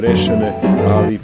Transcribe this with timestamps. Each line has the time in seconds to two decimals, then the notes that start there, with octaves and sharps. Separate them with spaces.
0.06 F2 A#2 D3 F#3
0.27 E4
0.43 G5
0.62 F#3 G3 C4 D#4 E4 G#4
0.76 G2 F3 G#4 A4 D#5 F5
0.94 F3 F#4 A4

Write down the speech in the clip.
rešene, ali